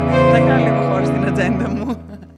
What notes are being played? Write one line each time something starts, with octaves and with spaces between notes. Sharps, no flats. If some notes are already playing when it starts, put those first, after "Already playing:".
Already playing: E2 C#3 E3
C5